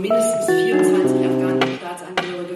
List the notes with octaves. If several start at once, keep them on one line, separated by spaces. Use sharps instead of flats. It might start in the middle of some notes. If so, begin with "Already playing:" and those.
E5
E3 F#4 A6
F#3 D4 D#4
C3